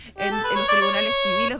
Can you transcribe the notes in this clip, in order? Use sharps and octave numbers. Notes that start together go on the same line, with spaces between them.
G4
A4
B4
C#5
D5
C#5
C#5